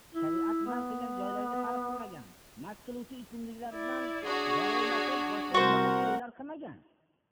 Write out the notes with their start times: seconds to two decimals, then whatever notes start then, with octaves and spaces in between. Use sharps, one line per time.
0.14 E4
0.66 B3
3.71 E4 D5
4.24 D4 F#4 G#4 C#5
5.54 C2 F#4 A#4 C5 F#5